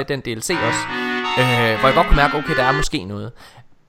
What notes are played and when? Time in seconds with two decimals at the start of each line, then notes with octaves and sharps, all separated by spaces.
0.49 A2 E3 D#4
0.87 B3 D4 F#4
1.23 F#5 A5 A#5 C#6 D#6 E6
1.73 F#3 A3 G#4
2.09 C4 C#4
2.46 F4 G4 F#6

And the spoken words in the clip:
med den DLC også. Uh, hvor jeg godt kunne mærke, okay, der er måske noget.